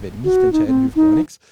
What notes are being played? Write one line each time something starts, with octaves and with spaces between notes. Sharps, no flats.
F#4
D#4
C4
D#4